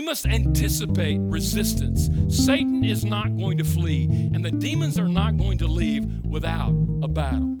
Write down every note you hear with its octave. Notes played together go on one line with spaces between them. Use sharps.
C2
D#3
D#3
G2
G3
A1
A3
F1
D#2
G2
C4
C4
A2
A2
A2
D#3
F2
D#3
A2
A2
D4
D3
F3
D#2
A#1
A#1
A3
A1
A1
A1
D#3
D#3
D2
C4